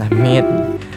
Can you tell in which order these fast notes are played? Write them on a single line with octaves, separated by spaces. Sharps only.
F4 G4 E4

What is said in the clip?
amit.